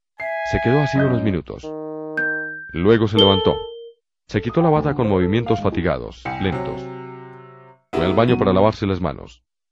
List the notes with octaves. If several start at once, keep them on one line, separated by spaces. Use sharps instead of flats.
E5 G#5 C7
F#2 D#5 G6
D#3
G6
A4 A#4 G7
A4
D#6
G5
D2
D3
C5
A4
A#3
F5
G#2
E2
C2 G5 G#5 C#7
C3 F#3
B3 D#4 E4 F#4 G4 A4
B1 F#3 B3 D#7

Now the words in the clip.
Se quedó así unos minutos. Luego se levantó. Se quitó la bata con movimientos fatigados, lentos. Fue al baño para lavarse las manos.